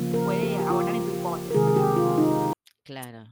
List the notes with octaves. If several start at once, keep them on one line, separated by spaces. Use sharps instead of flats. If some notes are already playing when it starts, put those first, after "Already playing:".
Already playing: C#3 F3 A#3
A#4
G4
G4
F4
G4
A#4
C3 D#3 G#3 G#4
G#4
G4
F4
D#4